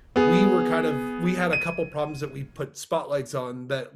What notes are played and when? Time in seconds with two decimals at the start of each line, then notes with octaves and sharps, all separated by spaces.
0.16 B3 G#4
1.53 D#7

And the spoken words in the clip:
we were kind of, we had a couple problems that we put spotlights on that